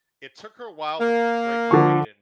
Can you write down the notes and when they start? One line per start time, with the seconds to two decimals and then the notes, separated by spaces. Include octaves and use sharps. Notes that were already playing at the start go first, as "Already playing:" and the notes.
1.00 A#3
1.71 D3 F3 C#6